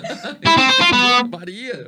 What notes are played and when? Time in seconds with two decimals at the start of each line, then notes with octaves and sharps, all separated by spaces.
0.47 E4
0.58 C4
0.70 C5
0.81 F4
0.93 B3